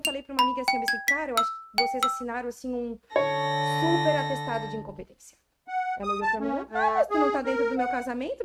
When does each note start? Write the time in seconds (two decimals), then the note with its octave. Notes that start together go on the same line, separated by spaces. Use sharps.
0.05 F7
0.39 B5
0.68 G5
0.88 G#6
1.08 B6
1.37 E6
1.78 G5
2.03 E6
3.16 D3 A4 C#5 A#6
5.68 F#5
6.03 D#6
6.22 A5
6.40 C#4
6.70 A3
7.11 G#4
7.44 A#4
7.78 F#5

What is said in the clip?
falei para uma amiga assim, eu pensei, cara, eu acho que vocês assinaram assim um super atestado de incompetência. Ela olhou para mim e falou, ah, mas tu não tá dentro do meu casamento,